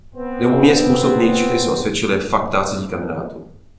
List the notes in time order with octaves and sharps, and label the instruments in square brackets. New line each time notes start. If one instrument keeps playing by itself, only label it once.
[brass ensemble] B3 C4